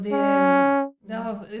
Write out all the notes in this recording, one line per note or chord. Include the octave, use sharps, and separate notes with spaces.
C#4